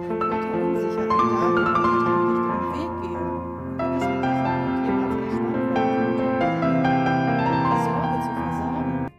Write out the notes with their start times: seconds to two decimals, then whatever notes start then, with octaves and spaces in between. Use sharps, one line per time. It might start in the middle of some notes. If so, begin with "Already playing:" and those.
Already playing: F3
0.10 A3
0.21 E6
0.32 A3
0.53 F3
0.75 A3
0.98 A3
1.10 C6
1.19 A#2 D6
1.41 F3
1.57 F6
1.62 F3 E6
1.75 D6
1.84 A#2 C6
2.06 F3
2.28 A#2
2.49 F2
2.71 F2
2.93 F2
3.15 F2
3.36 F2
3.58 C3
3.79 F2 E5
4.01 G3 F5
4.23 C3 G5
4.45 F2 A5
4.67 C3
4.88 G3
5.10 A3
5.32 A#2
5.54 C4
5.75 A3 G5
5.97 A#2
6.19 C4
6.41 E3 F5
6.62 C3 E5
6.84 C3 G5
7.06 E3 G5
7.27 A#3
7.39 A5
7.46 A#5
7.49 E3 A5
7.65 C6
7.71 A#3 A#5
7.93 E2
8.04 G5
8.14 E2
8.36 E2
8.58 C3
8.80 C3